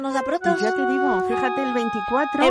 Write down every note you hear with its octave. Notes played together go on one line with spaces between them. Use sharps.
C5
F#4 F#5
G#5 D#6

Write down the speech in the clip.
nos da Protos? Ya te digo, fíjate el 24. El